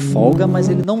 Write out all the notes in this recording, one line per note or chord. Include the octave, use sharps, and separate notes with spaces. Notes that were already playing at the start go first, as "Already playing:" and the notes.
Already playing: C#3
F#3
E3
F#3
G#3